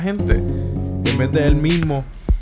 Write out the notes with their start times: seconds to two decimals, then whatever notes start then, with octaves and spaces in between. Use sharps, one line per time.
0.19 F#2 F3
0.48 C#3
0.76 F#2
1.05 C#3
1.33 C#3